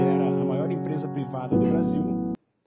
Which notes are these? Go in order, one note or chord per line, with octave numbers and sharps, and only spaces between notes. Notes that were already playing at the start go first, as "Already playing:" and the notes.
Already playing: C#3 F#3 C#4 F#4
A1 A2 F#3 B3